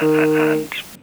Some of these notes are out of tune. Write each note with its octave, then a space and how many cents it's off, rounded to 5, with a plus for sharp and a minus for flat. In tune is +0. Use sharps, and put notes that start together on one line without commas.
D#3 -10